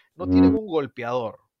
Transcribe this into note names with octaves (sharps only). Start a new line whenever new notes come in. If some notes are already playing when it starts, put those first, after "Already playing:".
F#2